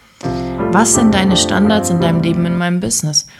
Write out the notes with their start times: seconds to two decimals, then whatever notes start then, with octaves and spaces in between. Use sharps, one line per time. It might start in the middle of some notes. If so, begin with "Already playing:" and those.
0.23 C2 C3 F3
0.58 A2 G3 F4 A4
0.94 F2 C3 A3 D4 G4
1.29 F2 F3 A3 D4 G4
1.65 G2 F3 C4 F4
2.00 D2 C3 G3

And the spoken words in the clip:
Was sind deine Standards in deinem Leben, in meinem Business?